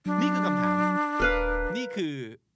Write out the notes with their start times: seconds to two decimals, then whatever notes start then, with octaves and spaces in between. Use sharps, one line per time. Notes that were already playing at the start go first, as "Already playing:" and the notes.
0.06 F#3 D4
1.20 D#1 A#4 B4 F5